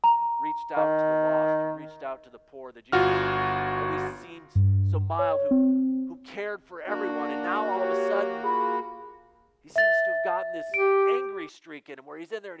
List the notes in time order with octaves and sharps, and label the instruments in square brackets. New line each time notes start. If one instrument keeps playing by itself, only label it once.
[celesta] A#5
[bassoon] D#3
[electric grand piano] G1 F4 F#4 F6
[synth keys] G2
C#5
C4
[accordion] A#3 F#4 [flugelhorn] D4
[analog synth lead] G4 [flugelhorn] C#5
[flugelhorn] F4 [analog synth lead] G#4 [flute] B5
[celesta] E5 A6
[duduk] G4 [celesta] D7